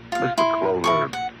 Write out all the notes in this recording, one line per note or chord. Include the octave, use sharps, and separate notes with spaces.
F4 F5
E4 C6
E4 G#4 C#6
F#5